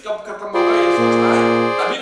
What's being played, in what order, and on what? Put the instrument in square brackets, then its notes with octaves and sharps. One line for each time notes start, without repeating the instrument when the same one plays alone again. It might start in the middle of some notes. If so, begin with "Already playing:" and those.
[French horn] F4 [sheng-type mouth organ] G#4 C5 D5
[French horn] A#2